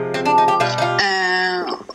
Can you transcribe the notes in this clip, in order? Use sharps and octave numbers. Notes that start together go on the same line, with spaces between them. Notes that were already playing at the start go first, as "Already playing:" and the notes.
Already playing: C3 F3 G#3
C4
D4
D#4
G4
B2 G3 F4
D#4
F4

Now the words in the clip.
Eh,